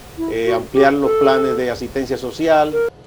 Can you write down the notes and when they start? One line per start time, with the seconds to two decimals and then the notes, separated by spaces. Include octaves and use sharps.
0.18 E4
0.45 F#4
0.74 G4
1.03 A4
2.72 A#4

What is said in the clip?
eh, ampliar los planes de asistencia social,